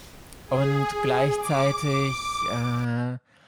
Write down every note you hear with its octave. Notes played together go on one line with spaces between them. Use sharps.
G#4
D6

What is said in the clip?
und gleichzeitig, äh,